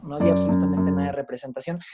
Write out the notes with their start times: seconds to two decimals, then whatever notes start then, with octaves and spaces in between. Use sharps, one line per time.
0.20 F#2 D5
0.49 F#2
0.77 F#2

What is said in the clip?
No había absolutamente nada de representación.